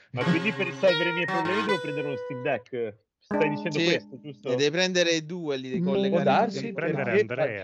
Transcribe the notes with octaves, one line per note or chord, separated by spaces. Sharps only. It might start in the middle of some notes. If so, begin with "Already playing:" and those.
C3
A#4
F#3
G#2
B4
G#3 D4
G3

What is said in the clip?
Ma quindi per risolvere i miei problemi devo prendere uno Steam Deck? Stai dicendo Sì, questo, giusto? Ne devi prendere due, li devi Mm, Può collegare darsi perché Andrea.